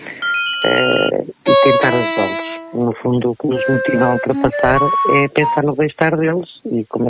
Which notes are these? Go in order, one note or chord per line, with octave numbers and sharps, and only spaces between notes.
F6
D#7
F#7
F#7
F7
F6
C#5
E4
C5
C#4
D5
C#6
A#5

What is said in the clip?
uh, e tentar ajudá-los. No fundo, o que nos motiva a ultrapassar é pensar no bem-estar deles e como